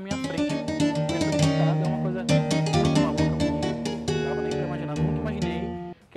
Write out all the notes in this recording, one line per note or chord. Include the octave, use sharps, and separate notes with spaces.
C4
C#4
D4
D#2 C#4 D#4
D#4
D4 E4
D#3
E4
D#4
D4
D#3 C#4 D#4
D#2
D#3 C4 D4
C#4 D#4
G#4
D#2 F4 G4
C#4
C4 D4
D#2 C#4 D#4
D4 E4
D#2 E4 F#4
G#4 A#4
D#2 F#4 G#4
D3
D#2
F3